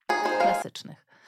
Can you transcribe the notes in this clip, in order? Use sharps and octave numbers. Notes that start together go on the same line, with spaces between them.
D#4 G#4
D#4 C5
G#3 F5